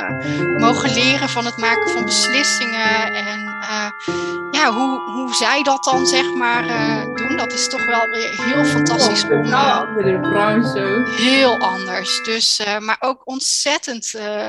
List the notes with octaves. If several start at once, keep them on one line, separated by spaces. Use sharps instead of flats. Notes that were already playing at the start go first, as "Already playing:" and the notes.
Already playing: C6 F6 G#6 C7 E7
C3 C4
D3 D4
F3 F4 C6 F6 G#6 C7 E7
C4
D3 D4
A3
B3
C3 C4
A5 D6 G#6 C7
A4 A5 D6 G#6 C7
G#4
F4
G#3 G#4
E6 A6 C7 F7
G#3 G#4 E6 A6 C7 F7
A5 D6 F6
F3 F4 A5 D6 F6
G#5 B5 D6
G#5 B5 D6
F3 F4 D6 A6 D7
E3 E4 D6 A6 D7
D3 D4
A3
B3
B3 E6 G#6 C7 E7
C4
B3
A3 E6 G#6 C7 E7
B3 A5 C6 F6 A6 D7
D3 D4
C4
D3 D4
E3 E4
G#3 G#4 A5 C6 F6 A6 D7
E4
D3 D4
B3
A3 A5 C6 E6 G#6
C3 C4
D4
E3 E4 A5 C6 E6 G#6
D3 D4
C3 C4
B3 D6 A6 D7
A3
B3
A3
B3 D6 A6 D7
E6 G#6 C7 E7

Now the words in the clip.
mogen leren van het maken van beslissingen. En ja, hoe, hoe zij dat dan zeg maar uh, doen, dat is toch wel weer heel fantastisch oh, om. Uh, andere branche. Heel anders. Dus, uh, maar ook ontzettend